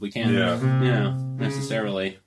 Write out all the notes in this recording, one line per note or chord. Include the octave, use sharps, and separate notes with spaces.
A#2
C3
C#3